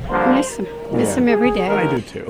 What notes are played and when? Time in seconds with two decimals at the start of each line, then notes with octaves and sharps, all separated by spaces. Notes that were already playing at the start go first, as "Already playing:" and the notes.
0.10 G2 D3 F3 A#3 C5
0.50 A#4
0.88 G#1 G#2 G3 A#3
1.27 G#4
1.66 D#2 A#4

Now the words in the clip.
I miss him. Miss yeah, him every day. I do too.